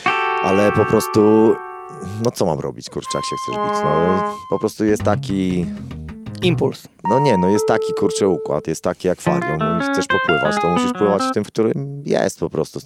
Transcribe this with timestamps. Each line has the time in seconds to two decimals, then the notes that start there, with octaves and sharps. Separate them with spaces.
0.06 F#4 G4 A4
3.05 C6
3.52 G#3
4.88 A#3
5.00 G2
5.13 C#3
5.29 D3
5.50 D3
5.63 G#3
5.77 F1
5.91 D#2
6.08 A3
6.26 G#2
6.42 B1
6.57 A#2
7.05 A#5
7.55 A4
9.27 F3
9.42 F4
9.61 A3
9.80 C#4
10.10 C5
10.29 F5
10.45 G#3
10.57 G#4
10.76 B3
10.95 F#3
11.20 C4